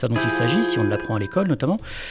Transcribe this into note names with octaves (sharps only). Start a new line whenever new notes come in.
F3 E4 F4 G4 G#4 B5 G6